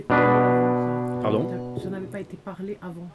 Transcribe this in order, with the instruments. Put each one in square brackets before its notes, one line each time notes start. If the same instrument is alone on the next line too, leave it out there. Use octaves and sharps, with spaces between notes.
[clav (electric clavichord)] B2 D4 B4